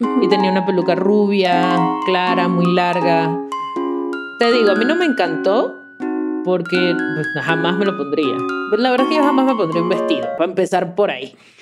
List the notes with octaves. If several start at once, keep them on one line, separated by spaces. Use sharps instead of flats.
C4 D#4 G#4 C6
G#5
A#5
C#4 F#4
F5
C4 D#4 G#4 F#5
C#6
C6
A#5
C6
A#3 C#4 F#4 C#6
D#6
A#5
C#4 G#4 G#5
C6
C#4 F4 G#4
F6
D#6
A#3 D#4 F#4 F6
G#6
F#6
F#6
C#4 F#4
C4 D#4 F#4
F6
C4 D#4 F#4 F#6
G#6
G#6
C#4 F4 G#4 F#6
D#6
C#4 F#4 D#6
D#6
F6
A#3 D#4 F#4 C#6
A#5
C6
C#6
A#3 F4 G#4 C6
D#5
C#5
F5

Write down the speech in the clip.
y tenía una peluca rubia, clara, muy larga. Te digo, a mí no me encantó porque pues, jamás me lo pondría. Pues, la verdad es que yo jamás me pondría un vestido, para empezar por ahí.